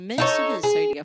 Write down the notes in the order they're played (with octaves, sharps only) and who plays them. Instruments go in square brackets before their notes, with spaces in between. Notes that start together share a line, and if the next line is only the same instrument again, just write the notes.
[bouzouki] D#4 A4 C#5
G#4